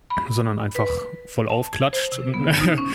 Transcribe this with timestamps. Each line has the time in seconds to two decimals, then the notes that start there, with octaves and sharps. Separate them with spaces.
0.10 B5
0.75 B4
1.50 A5
1.73 G#6
1.93 C5
2.12 C3
2.34 B3
2.61 D#4
2.78 C#4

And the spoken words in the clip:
sondern einfach voll aufklatscht. Und